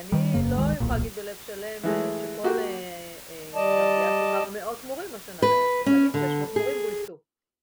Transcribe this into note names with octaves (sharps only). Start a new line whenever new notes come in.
D#3 G3
E1 F#2 C#3 A#3
G1 C#2 D#3 G#3
D1 B1 A#2
E3 G#3 A3
A#3 F#4 G4
G3 D5 D#5 A5
B4
C#4
D3
G#4